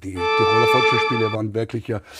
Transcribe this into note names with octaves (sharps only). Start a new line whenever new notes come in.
A4 D6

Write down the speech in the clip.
Die Tiroler Volksschauspiele waren wirklich ja